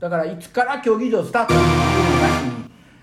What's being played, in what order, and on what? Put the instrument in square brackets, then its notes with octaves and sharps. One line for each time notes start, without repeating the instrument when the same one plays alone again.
[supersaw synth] E2 B2 D#3 F4 D6 D7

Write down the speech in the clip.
だから、いつから競技場スタートって言うんでなしに、